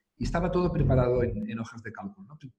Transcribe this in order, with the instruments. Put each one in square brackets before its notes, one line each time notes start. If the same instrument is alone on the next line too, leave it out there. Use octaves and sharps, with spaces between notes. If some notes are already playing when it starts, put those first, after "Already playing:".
[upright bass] D1
F#1
G1
F1
D#3
F#2
F3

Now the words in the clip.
y estaba todo preparado en, hojas de cálculo.